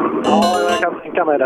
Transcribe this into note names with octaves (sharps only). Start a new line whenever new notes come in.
G#2 B2
F#4 C5
G#4
A3 F4